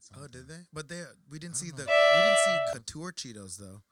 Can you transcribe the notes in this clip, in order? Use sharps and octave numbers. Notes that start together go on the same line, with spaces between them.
D5 E5